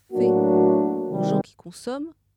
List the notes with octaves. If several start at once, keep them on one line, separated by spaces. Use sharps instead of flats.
A2 F#3 A#3 D4 F#4
C3 D#3 G3